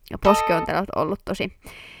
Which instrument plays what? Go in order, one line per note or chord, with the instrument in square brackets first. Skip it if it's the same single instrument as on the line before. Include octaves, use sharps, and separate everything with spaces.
[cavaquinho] A4 D#5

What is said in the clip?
poskiontelot ollut tosi